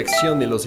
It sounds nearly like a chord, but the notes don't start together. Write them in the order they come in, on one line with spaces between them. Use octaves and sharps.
G5 E5 E6